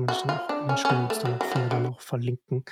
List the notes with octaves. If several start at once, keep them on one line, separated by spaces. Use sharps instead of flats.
F#4
F4
D4
C#4
C#4
B3
A3
F#3
F#3
F#3
F3
D3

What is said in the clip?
man dich dann auch in den Shownotes dann auch finde, dann auch verlinken.